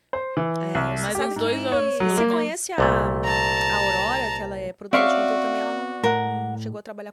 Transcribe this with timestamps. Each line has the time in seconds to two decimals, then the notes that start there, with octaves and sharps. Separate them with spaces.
0.13 C5
0.37 E3
0.75 C2
1.15 G4
1.36 G#2
1.72 C#5
2.00 F#3
2.17 A#3
2.78 C2 A#2 A3
3.24 A5 A#5
4.93 C4 C#4 F#4 C#5 D5 E5 F5 C#6
6.04 A2 A#4 F#5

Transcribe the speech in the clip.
É, eu Mais uns dois anos, pelo Você menos. conhece a, a Aurora, que ela é produtora de conteúdo também, ela não, não chegou a trabalhar